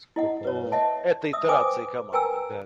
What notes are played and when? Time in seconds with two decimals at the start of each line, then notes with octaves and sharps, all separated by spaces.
0.16 E4 D#5 F#5
0.45 B4 C#5
0.72 C#5 D#5 E5 F#5 A5
1.33 E5 D#6 E6
1.48 B4 C5 G5 G#5 D6 D#6
2.12 A#4 B4 G5 G#5 A#5 E6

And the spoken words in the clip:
я помню. Это итерация команды. Да,